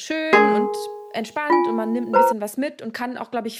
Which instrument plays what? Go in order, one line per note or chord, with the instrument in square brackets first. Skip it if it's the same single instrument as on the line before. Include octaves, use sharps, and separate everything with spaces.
[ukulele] G#4 [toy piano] A#4 C6
[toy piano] F4 G#5
B4 C5 A#5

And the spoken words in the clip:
schön und entspannt und man nimmt ein bisschen was mit und kann auch, glaube ich,